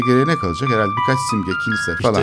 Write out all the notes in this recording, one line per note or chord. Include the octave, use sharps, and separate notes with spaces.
D6
D6
B5
D#6
F6
G#6